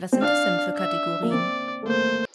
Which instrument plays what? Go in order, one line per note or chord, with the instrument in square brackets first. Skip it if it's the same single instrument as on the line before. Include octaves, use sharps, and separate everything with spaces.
[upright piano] C4
[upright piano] D4 [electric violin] F5
[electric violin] E5
[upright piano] A#3
[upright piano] C4 [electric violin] D5
[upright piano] A3
[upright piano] A#3 [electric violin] C5